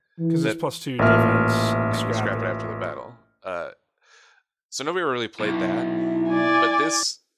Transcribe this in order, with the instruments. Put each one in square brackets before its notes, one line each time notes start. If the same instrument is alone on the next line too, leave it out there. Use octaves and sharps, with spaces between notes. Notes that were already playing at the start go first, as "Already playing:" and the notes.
[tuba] E3
[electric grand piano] A1 A#2 A#3 E5 F6
[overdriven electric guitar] B1 [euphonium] E4
[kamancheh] D5 G#5